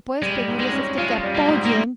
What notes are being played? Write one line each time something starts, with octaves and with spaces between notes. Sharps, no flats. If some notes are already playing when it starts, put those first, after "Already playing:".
G3 G#3
G#2
G#3
C#4
G#3 F4
G3
A#3
G#2
A#3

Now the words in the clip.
puedes pedirles es que te apoyen